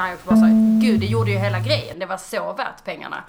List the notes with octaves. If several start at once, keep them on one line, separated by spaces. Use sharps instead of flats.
A3
G2
A2